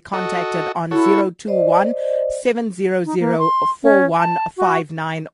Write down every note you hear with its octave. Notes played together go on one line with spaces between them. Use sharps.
F#4 A4 D#5
E4 F#4 A4 C#5
C5 D5 D#5
D#4
A#3
C6
C#4
A5
F#4